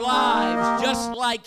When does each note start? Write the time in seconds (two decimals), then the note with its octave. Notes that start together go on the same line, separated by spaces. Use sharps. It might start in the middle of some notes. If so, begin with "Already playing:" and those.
Already playing: A#3
0.10 D4 G#4
0.33 A#3 D#4
0.56 G4 A#4 D#5
0.78 A#3 C4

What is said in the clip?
lives, just like